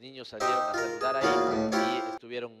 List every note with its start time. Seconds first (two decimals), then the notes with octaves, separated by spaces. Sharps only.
0.40 D#4 G4 C5 E5
0.74 F4 A#4
1.01 G#4
1.21 E2 C#3 A#3 F4 F#4 G#4
1.47 C#2 A2
1.72 E4 F4 G4 C5 C#5